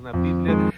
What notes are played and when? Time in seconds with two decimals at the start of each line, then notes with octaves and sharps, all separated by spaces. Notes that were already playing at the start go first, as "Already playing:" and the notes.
0.13 F2
0.48 D#3 G#3